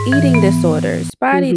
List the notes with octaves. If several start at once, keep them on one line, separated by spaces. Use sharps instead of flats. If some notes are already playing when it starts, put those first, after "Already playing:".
Already playing: G#2
E3
B3